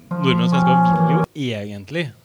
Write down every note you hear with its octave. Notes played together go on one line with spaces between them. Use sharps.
F3 F4
C#4
E3 A#3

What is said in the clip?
nordmenn og svensker vil jo egentlig